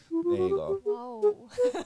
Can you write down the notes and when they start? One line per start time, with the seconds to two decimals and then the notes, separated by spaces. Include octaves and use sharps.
0.11 E4
0.24 F4
0.37 F#4
0.50 G4
0.68 G4
0.86 G#4
1.22 G#4
1.58 B4